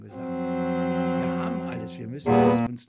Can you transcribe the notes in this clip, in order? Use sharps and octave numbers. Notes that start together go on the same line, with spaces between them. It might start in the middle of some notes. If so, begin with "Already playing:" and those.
F2 F#3 C4
E2 A#2 G3 B3